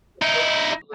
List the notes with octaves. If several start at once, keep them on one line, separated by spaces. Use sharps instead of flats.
D#4 E4